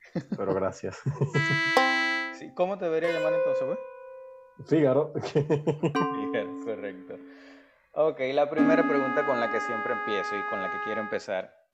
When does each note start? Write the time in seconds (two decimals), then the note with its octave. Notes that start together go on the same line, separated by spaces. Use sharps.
1.35 E4
1.77 C4
3.04 B4 C5
5.95 C#4 A4 C6
8.58 B3 C#4 D4 G#4